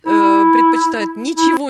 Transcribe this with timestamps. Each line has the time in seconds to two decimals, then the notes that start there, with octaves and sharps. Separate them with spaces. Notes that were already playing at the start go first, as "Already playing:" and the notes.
0.06 E4
1.37 E4